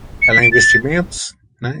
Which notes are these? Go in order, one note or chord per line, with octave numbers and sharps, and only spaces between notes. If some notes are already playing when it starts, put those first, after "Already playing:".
C#7
B6
D7
A6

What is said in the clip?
ela é investimentos, né?